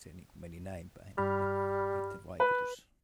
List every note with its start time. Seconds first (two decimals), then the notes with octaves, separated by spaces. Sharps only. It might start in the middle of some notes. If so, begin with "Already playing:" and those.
1.18 G2 G3 B5 F6
2.40 B4